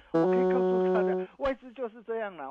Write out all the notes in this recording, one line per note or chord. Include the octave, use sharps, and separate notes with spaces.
E3
F#3